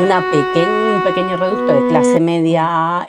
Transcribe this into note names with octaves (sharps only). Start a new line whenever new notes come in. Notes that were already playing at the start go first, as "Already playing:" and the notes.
Already playing: F#4
B3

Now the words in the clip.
una pequeñ- un pequeño reducto de clase media.